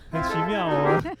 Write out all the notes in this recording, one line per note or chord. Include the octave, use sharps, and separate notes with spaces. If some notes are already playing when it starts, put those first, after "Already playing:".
C4 E4 F4
G#3 A4
E4
B2 D#4
C4 G4 G#4 A#4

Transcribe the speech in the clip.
很奇妙哦，